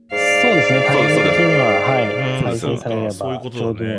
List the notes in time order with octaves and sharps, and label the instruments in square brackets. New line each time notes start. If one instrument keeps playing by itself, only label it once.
[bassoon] G#2 [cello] D5 F5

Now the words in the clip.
そうですね、タイミング的には、はい、再生されればそういうことだね。